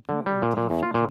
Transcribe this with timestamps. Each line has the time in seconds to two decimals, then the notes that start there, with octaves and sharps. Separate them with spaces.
0.09 D3
0.26 G3
0.42 A#2
0.57 A#2
0.70 E2
0.83 F4
0.94 A#2